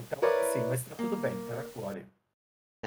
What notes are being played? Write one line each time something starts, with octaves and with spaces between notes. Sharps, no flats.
E4 A#4 B4 C#5 D5 F5
A#3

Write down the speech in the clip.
Então, assim, mas tá tudo bem, tá na glória.